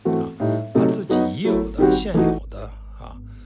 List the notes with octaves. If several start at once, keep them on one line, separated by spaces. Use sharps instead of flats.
E3 A3 C4 F#4
A2 G3 D#4
C3 F#3 A3 D#4
F#3 B3 D#4 F#4
F#3 A3 E4
D#3 G3 C4 F#4
E3 A3 D#4 F#4